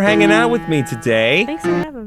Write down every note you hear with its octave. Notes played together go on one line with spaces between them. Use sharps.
E3
F3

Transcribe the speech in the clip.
hanging out with me today. Thanks for having